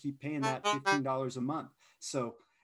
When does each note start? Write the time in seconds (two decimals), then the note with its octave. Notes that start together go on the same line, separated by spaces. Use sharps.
0.42 A3
0.65 G#3
0.86 G3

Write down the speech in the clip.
keep paying that $15 a month. So